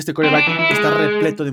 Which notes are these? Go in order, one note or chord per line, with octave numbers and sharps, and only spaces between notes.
C4
D4
E3
E4
G#3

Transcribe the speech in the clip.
este coreback está repleto de